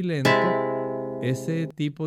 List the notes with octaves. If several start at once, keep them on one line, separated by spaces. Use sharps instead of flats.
C3 G#3 E4 E5 A5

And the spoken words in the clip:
lento, ese tipo